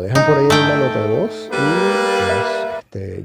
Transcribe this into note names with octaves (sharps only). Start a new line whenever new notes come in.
D#4
A3 G5
G3 A#3 B4
E5